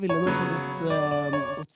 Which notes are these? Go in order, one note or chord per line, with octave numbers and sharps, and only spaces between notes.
C#5
C#3 F#3 B3
D5
D5
C#5